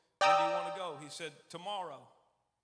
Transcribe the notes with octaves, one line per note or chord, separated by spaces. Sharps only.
D5 G5 A#5 D#6 E6